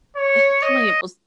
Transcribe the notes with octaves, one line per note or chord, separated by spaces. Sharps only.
C#5
D#5